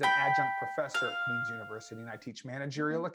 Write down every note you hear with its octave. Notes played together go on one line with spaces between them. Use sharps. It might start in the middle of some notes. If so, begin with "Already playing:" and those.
G5 B5
F5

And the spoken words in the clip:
an adjunct professor at Queen's University, and I teach managerial mm-hmm.